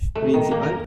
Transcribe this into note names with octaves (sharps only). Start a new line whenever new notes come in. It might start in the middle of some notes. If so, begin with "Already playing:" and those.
A3
D#3
A#3
A#4